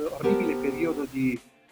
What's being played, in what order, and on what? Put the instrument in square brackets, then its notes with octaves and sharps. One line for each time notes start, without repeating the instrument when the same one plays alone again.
[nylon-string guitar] B3 G4 A#4 C5 A5